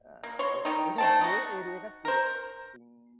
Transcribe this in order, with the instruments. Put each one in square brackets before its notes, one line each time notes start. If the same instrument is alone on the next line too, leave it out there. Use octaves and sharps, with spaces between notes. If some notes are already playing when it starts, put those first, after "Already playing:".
[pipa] A#3
C#5 C6
D#3 D#4
A3 C4 A5
D#4 F#4
A#4 C5